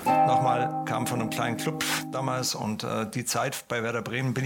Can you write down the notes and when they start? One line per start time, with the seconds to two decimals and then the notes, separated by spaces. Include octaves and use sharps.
0.06 D#3 C4 A5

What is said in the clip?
nochmal kam von einem kleinen Club damals und äh, die Zeit bei Werder Bremen bin